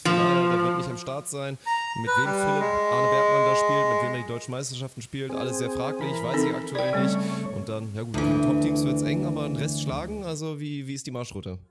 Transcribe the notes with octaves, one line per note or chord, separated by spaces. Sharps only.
F3
A#5
B4
G3
G#3
C4 G#4
E3 A#4 B5
C4 D#4 A4
D5 G5 B5 G#6
C#3 G3 A3 C4 C#5
D2 E3